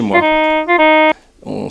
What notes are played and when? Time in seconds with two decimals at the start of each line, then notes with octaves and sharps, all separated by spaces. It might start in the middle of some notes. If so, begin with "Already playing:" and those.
0.14 F4
0.21 D#4
0.68 F4
0.79 D#4